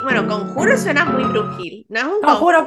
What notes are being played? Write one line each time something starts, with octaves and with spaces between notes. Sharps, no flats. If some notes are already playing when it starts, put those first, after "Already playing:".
Already playing: E6
D#3 F#3 A3
C#3 F#3 A3
C#3 F#3 A3 E6
D#6
D#6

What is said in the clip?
Bueno, conjuro suena muy brujil, no es un Conjuro, conjuro.